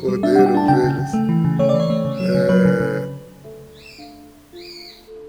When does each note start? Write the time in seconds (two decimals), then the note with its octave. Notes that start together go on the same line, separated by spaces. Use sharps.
0.08 G3
0.23 D4 E5
0.36 G3 F#5
0.46 G5
0.54 D4 A5
0.68 C#3 G5
0.84 C#3
0.99 C#3
1.13 A3
1.29 E3
1.45 C#3
1.59 A3 C#5
1.69 E3 D5
1.80 C#5
1.90 A3
2.05 C#3
2.20 F#3
2.34 C#3
2.49 F#3 B4
2.65 C#3
2.80 C#3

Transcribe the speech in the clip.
cordeiro, ovelhas. É...